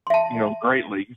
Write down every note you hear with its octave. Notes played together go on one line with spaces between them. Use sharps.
E5 A5 C6